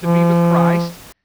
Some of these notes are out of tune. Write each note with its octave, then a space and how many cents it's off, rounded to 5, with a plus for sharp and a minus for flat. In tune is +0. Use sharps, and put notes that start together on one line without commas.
F3 -35